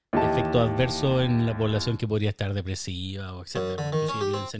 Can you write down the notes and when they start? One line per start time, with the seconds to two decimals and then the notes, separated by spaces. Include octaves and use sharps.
0.13 D#2 E3 G4 D#5 A5
3.56 F#2
3.78 D3
3.93 D#3
4.09 C#4
4.21 G4
4.34 C4